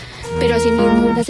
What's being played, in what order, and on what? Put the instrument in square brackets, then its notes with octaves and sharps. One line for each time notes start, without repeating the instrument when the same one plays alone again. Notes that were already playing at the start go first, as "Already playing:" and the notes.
[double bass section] E2 [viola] A#4
[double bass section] B1 E3 [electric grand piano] G#3 A#3 F4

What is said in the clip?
Pero asimismo, las